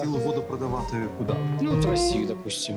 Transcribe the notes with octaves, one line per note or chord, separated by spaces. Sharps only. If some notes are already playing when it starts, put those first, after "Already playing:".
A#3
F#2
G3
A#5
F#2
D3
D#3
F4
F#3